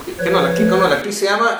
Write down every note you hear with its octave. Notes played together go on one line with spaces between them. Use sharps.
F3 B4 C#5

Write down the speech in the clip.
Que, que no, la, que, no, la actriz se llama.